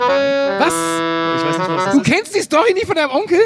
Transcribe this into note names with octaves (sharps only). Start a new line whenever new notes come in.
B3
F#3 C#4
G3
E3
F#3
E3
F#3
G3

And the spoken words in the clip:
Nein. Was? Ich weiß nicht mal, was das Du ist. kennst die Story nicht von deinem Onkel?